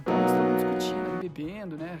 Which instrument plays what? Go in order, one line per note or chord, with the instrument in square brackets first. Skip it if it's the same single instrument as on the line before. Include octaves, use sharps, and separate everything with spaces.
[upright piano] B2 F#3 A#3 D#4 F#4